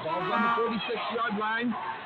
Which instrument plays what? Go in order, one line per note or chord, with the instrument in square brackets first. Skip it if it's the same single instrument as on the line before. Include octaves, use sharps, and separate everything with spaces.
[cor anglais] E4
F#4
A#3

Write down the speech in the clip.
Ball's on the 46-yard line